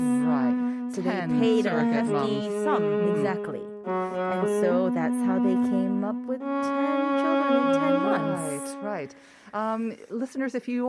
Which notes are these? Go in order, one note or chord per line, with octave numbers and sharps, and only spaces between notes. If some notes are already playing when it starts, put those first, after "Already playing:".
Already playing: B3
B3
A#3
G#3
F#3
F#3
G#3
B3
C#4